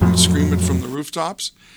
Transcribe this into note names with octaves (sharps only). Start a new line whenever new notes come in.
F2 A2 F3 F#3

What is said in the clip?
We scream it from the rooftops,